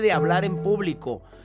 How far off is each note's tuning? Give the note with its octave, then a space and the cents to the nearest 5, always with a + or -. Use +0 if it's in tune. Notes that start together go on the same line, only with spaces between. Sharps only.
E3 -15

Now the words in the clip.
de hablar en público.